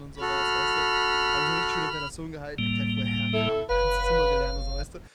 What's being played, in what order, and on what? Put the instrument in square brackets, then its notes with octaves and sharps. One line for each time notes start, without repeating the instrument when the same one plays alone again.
[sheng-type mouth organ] F#4 A4 [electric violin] B5 F6
[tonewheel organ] A2 G3 A#3
[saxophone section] E4 A4
[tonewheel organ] F#1 F5 [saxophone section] B4